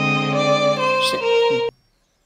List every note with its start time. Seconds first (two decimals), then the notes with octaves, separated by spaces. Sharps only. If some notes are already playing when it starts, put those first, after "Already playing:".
Already playing: D3 G#3 C4 D#5
0.35 D5
0.79 C5
1.23 A#4